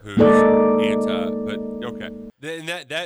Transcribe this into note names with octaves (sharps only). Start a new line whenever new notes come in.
G#3 A#3 D#4 A4 D5